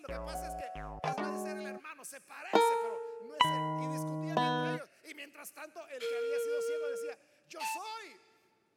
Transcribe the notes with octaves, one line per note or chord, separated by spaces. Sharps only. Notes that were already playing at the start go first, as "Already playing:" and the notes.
A#1 C#5 E5
F#5
G#1
D#3 G#3 C4 D5 G5
G#3 D4 D#4 F#4 G#4
A4 A#4
D#3 B5
B3
A#4
A5